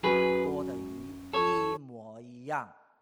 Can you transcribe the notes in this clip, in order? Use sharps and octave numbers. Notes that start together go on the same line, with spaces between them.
F#2 C#3 F#3 G#4 B4
A4 C#5